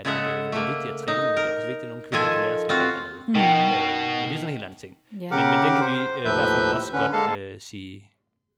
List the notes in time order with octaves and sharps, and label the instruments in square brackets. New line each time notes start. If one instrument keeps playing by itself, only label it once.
[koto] C#3 G#3 A4 E5 F#5
A3 A#3
D#4
A#4
D#3 F3 A4 G#5
C4 F4 F#4
[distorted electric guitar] B2 [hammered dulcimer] D#3
[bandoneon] C#3 G4 A#4 F#5 D6
C5
D#2 A2 F3 B4 E5 G6
D3 C#4 B4
G#3 A#3 A4 F5 A5